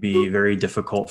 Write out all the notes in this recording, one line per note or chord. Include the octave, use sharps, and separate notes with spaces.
F#4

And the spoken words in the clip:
be very difficult